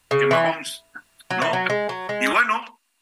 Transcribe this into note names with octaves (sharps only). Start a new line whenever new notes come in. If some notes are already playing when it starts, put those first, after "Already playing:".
C#3
E3
F#3
E3
F#3
G#3
F#3
G#3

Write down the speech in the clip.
que Mahomes, ¿no? Y bueno,